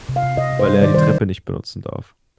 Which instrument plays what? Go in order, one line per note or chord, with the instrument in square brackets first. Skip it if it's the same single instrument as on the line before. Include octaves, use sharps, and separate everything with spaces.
[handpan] C3
F5
C3
C3 D#5
C3
C5
G3
D#3 D5
D#3 C5